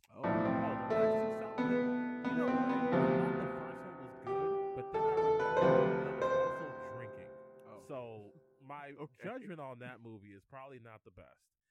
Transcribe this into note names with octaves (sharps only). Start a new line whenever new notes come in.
B1 A2 F3 D4
C4
A3
B3
B3
C4
B3
D2 C3 F3
G4
A4
A4
B4
C5
D2 C3 F3 B4
C5